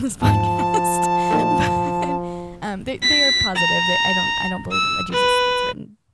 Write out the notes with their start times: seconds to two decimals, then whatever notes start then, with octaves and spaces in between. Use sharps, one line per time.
0.22 E2 G#2 F3 A5
1.31 A#2 D#3 A3
3.02 B6
3.56 A#5
4.72 E6
5.12 B4